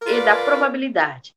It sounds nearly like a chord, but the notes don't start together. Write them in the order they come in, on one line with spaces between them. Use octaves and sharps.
A#4 F4 B4 D5 F5